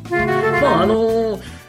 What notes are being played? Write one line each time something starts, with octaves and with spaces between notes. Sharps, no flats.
C#3 A3 F4
F#4
C#3 A3 A4
F4
D#4
A2 A3 F4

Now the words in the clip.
まああの